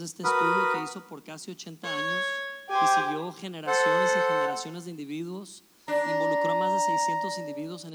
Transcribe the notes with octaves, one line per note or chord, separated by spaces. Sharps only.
F#4 A#4 B4 B5 D#6
C#5
G4 C5 G#5
A4 C5 F#5
D4 A#5